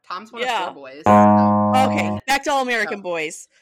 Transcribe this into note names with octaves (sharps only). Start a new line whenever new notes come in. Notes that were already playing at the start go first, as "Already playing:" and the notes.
G#2